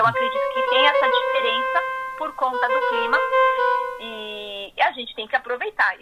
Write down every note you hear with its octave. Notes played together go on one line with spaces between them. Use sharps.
C5
C#5
C5
B4
C5
C#5
C5
B4
C5
B4
C5
B4
A#4
C5
C5
B4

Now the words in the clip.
eu acredito que tem essa diferença por conta do clima e, e, a gente tem que aproveitar.